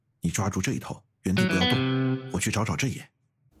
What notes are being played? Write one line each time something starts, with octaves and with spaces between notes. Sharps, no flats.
F#3
E3
B3
C3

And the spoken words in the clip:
你抓住这一头，原地不要动，我去找找阵眼。